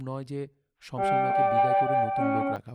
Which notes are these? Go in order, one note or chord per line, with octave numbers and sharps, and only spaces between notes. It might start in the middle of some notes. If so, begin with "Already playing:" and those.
G3 G5
D5
C#4